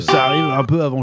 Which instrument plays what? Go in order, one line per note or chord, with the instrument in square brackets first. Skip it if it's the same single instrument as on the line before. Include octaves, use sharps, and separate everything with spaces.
[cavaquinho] G4